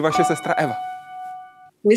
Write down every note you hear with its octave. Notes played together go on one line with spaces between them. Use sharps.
F#5 D6